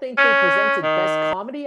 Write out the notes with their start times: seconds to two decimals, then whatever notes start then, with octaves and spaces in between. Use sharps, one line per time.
0.18 C#4
0.83 D#3